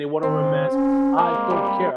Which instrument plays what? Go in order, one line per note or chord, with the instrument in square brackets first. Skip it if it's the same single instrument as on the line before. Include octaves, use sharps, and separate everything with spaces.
[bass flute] D#3 [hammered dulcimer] C4
[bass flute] C#4
[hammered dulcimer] A#3
G#3
G3
G3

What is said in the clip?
they want to wear a mask, I don't care.